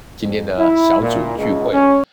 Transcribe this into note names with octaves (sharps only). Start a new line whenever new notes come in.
F2
E4
A#2
C#2
C#4